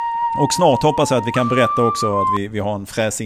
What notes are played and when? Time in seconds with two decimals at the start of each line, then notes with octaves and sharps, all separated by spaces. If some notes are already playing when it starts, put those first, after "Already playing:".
Already playing: A#5
0.97 A5
1.16 A#5
1.35 E6
1.39 D6
2.09 D6
2.13 C6